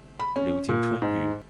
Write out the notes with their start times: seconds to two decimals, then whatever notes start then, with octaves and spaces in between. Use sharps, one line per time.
0.19 B5
0.36 C#4
0.69 A#2
1.02 G#2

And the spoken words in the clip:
流经春雨，